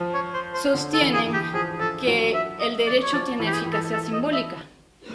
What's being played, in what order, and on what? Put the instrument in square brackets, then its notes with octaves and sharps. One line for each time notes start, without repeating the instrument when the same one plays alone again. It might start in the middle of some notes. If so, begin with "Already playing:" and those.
Already playing: [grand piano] F3
[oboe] C#5
C5
C5
[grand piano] D3
[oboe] A4
[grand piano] E3
[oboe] G#4
[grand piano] E3
[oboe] G4
[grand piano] F3 [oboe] G#4
[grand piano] F3 [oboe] A4
[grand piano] F#3
[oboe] E5
D#5
D5
C#5
[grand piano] F3 [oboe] D5
[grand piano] E3
[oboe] G4
G#4
[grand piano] E3
[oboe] A4
A4
D#5
E5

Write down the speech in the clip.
sostienen que el derecho tiene eficacia simbólica.